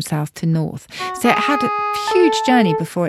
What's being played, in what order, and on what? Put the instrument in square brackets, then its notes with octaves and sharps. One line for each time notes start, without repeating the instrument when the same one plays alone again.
[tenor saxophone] F#4
G#4
[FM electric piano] A4 A5